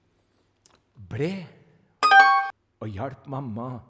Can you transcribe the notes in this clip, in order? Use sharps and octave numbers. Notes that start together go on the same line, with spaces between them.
D#6
G5
C#6